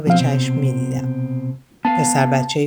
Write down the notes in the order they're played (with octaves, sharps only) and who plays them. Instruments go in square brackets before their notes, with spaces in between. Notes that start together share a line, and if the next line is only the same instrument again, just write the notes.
[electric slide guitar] B2 C4 [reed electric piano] F3 F5
[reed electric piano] C3
[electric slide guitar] B3 B4 F5 [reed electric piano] A5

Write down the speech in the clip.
به چشم می دیدم. پسر بچه